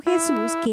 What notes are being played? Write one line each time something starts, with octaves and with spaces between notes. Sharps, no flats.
E4